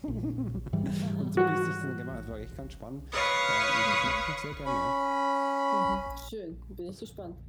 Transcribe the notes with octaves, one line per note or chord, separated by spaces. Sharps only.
A#1
G#2 E3 G3
F#4
B4 C#5 F5 C#6 D#6
C#4 B5